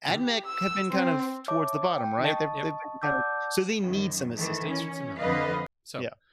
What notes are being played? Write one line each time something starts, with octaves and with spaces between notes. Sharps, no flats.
G4
E6
C4
C#5 E5 A5 D6
G5
D#5 A5 C#6
D5 F#5 A5 D6 E6 G6
F#2 D#3
D#3 E3 A3
C#4
F2 D3 B4 D#5 F5